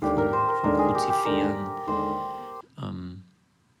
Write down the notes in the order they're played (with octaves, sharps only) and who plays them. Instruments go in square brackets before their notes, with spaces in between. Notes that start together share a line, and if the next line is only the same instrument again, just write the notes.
[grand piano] D#2 D3 G#3 D4 [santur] G4
[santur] A#4
C5
A#4
[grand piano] D#2 D3 G#3 D4 [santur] A#4
[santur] G#4
G4
G4
[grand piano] D#2 D3 G#3 D4 [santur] A#4
[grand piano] D#2 D3 G#3 D4 [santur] C5